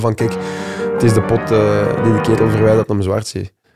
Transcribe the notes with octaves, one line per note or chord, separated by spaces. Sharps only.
F#2 A#4
D3
G3
A#3 A#4
F#2 C5
C#5
D3
D5
D#2 D#5
D#3 D5
C5
G3
A#4
B3
D#2
D#3
F#2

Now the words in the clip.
van kijk, het is de pot eh, die de ketel verwijt dat hem zwart zie.